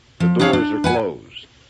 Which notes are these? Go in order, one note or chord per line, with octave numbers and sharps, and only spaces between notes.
F3
D4 E4 G#4 C#5 F5
D4
B4 F#5 G#5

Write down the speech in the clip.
The doors are closed.